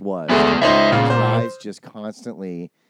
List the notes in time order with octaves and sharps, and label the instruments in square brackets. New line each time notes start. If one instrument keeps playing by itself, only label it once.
[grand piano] D2 G#3 A3 [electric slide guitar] B3 G#4
[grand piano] C#2 D#4 C5 [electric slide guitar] C#5 E5
[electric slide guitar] A#2 [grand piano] C#3 F4
[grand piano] C5